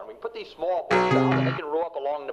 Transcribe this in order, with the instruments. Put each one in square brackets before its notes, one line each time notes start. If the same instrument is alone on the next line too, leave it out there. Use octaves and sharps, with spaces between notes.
[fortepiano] B1 F#3
[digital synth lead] C3 [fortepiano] G#4
[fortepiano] G#1